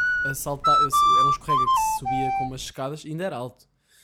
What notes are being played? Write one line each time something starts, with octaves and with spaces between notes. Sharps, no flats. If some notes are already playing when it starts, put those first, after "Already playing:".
Already playing: F#6
E6
D6
C6
D6
C6
A5
G5